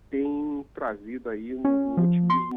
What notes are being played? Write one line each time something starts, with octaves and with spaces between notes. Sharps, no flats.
C#4
F3
C6